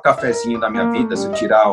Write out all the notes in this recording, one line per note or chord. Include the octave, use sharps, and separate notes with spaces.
E5
A#4
D6
A#3
A3
G3
D#5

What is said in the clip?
cafezinho da minha vida, se eu tirar